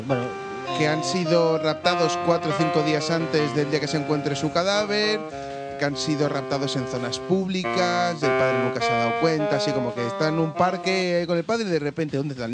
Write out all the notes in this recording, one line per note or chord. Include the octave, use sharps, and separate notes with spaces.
G4
F4
D#4
F3
F3
G3
F3
D#3
C3
A#2
C3
C#3
D#3
C#3
D#3
C#3
C3
A#2
C3
A#3
G#3
G3
F3
F3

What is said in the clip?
Bueno, que eh, han sido raptados 4 o 5 días antes del día que se encuentre su cadáver, que han sido raptados en zonas públicas, el padre nunca se ha dado cuenta, así como que está en un parque con el padre y de repente, ¿dónde está el